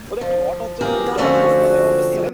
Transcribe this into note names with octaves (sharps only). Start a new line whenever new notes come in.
F3
E3 F4 G4 G#4 A#4
D3 F3 A3 C4 C#4 F#4